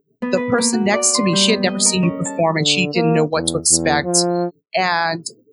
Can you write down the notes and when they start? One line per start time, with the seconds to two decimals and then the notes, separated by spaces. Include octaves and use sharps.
0.22 B3
0.37 B4
0.58 A#3
0.73 F#4
0.93 D5
1.15 C6
1.33 G3
1.48 B3
1.67 D#5
1.86 A#4
2.03 C#4
2.25 A5
2.56 D3
2.94 A#3
3.35 E2
3.70 E2
4.04 F3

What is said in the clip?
the person next to me, she had never seen you perform and she didn't know what to expect. And